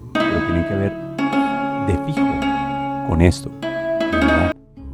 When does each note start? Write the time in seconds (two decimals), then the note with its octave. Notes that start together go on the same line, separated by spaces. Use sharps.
0.15 D#4
0.20 E4
1.18 C#4
1.33 C#4
2.17 C#4
2.42 C#4
3.62 E4
4.00 E4
4.12 D#4
4.21 C#4
4.28 D#4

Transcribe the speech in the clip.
pero tienen que ver de fijo con esto, de verdad,